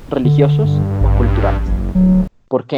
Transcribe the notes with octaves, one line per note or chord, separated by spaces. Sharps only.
D3
G2
A1
F#1
D1 F#3